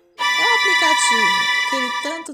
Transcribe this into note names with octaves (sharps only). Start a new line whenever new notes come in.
B5 D6 A6 B6